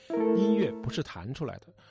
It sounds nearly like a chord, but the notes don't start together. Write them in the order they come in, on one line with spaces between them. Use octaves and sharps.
E4 A#4 A3 A4